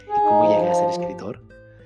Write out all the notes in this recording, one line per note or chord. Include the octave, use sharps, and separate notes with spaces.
G#4
D#4
F3
F3